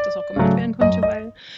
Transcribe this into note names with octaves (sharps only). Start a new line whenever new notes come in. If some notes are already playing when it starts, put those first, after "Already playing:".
Already playing: D5
C#3 F#3 A3
F#2 D#5
D#5